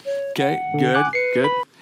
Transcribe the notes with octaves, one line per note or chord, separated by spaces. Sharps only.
C#5
F#5
D3
G#5 D6 F#6
B4 C7 C#7
B5